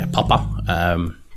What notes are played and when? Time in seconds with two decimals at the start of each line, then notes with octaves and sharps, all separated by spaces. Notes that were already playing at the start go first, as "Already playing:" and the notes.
Already playing: C#3 F3
0.25 G#1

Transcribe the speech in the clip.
pappa, um,